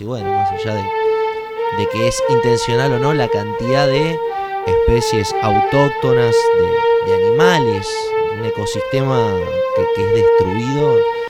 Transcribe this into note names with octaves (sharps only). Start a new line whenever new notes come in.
G4
A4
A#4
C5
A#4
A#4
A4
A#4
C5
A#4
G4
A#4
A4
G4
A4
A#4
A#4
A#4
A#4
A4
A4
A#4
C5
A#4
C5
A#4
A4
A#4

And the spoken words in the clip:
y bueno, más allá de, de que es intencional o no, la cantidad de especies autóctonas, de, de animales, un ecosistema que, que es destruido